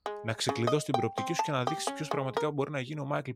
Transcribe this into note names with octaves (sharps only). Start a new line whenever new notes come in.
G#3
C#3
D#5
G5
C4
A5
G4
C#4
G#3
A#4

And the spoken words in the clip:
Να ξεκλειδώσει την προοπτική σου και να δείξεις ποιος πραγματικά μπορεί να γίνει ο Michael